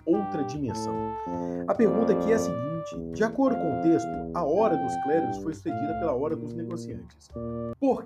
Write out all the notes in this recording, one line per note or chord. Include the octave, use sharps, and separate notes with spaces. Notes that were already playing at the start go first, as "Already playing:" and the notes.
G2 G4
A2 A4
F2
F2 D5
E2
F2 F5
E2
F2 G5
G2
A2 F5
A#2
A#2 D5